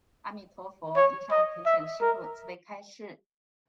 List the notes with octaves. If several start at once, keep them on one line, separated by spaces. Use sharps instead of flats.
C#5
D#5
E5
A#4